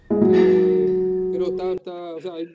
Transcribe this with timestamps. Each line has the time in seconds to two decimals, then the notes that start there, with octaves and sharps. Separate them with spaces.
0.10 G#3
0.21 F#3